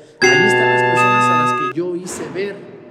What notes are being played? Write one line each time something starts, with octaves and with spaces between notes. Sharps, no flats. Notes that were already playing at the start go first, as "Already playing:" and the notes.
B2 C4 F#4 G4 A5 G#6 C7 F7
D#6 E7